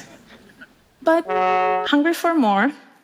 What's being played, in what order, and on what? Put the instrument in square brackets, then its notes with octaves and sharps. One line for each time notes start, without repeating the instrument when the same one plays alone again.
[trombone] F#3 [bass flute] G#4